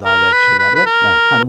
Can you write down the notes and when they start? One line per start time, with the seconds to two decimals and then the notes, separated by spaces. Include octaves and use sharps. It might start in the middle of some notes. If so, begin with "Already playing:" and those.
0.05 A#4
0.32 B4
0.59 B4
0.75 B4
0.86 A#4